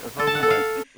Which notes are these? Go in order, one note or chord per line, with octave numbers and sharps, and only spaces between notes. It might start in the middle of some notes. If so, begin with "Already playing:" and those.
A4
A5
F#5
A4
F5